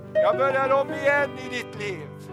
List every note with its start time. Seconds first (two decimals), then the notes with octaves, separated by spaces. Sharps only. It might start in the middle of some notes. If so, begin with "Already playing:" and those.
0.15 D#5
0.33 F#4
0.50 A5
0.88 D#4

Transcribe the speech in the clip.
Jag börjar om igen i ditt liv.